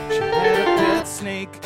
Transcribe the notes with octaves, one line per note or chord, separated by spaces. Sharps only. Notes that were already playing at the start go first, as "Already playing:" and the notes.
A4
G4
A#4
A4
G4
F4
E4